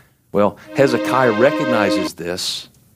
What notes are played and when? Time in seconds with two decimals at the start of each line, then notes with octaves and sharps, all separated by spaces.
0.63 D#4 C5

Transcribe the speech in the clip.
Well, Hezekiah recognizes this,